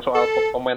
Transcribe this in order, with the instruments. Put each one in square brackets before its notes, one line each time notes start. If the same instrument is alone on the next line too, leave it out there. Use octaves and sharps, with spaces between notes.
[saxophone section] A4